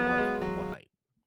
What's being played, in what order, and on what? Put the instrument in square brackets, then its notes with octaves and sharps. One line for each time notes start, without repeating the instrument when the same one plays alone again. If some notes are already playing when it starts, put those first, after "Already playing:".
Already playing: [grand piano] F#3 G#3 F4 F#4 [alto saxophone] B3
[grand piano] G#3
F#3